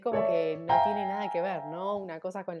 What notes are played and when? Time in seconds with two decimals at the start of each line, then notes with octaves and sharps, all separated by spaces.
0.12 A4 C#5 D5 E5
0.69 E5 F5 G5 G#5 A#5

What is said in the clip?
como que no tiene nada que ver, ¿no? Una cosa con